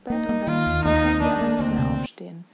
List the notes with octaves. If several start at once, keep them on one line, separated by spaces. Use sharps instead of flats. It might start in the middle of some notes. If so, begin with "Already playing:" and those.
A#3 D#4
A#3
D#3 F4
D#2
D#2 D#4
A#3
A#3 D4
A#3
D2 C4
C3